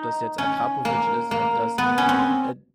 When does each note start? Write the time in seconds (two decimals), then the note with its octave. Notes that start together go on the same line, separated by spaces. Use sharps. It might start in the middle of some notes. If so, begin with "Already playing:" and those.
Already playing: D#4
0.38 C#4
0.85 A#3
1.31 A#3
1.78 B3
1.98 C#4
2.09 C4